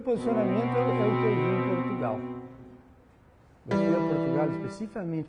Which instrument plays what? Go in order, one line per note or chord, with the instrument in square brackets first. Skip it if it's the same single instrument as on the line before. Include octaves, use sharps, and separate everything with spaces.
[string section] B2 C4
[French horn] E3 [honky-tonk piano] G3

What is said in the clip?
posicionamento é, é o que eu vi em Portugal. Eu fui a Portugal especificamente